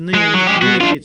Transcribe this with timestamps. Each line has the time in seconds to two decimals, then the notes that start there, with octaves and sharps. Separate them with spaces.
0.14 G#3
0.33 F#3
0.47 G#3 G4
0.61 B3 F#4
0.81 D4 F4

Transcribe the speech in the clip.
name to communicate